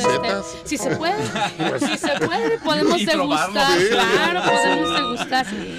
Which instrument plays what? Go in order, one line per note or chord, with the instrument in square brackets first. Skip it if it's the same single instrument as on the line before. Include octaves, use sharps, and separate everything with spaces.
[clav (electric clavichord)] E4 D#5 [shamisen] B4
[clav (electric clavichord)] F3 G#3
[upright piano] B4 C#5 F5 [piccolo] A#5
[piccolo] D#6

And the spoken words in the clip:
este setas. Si se puede, si se puede, podemos degustar. Claro, podemos degustar.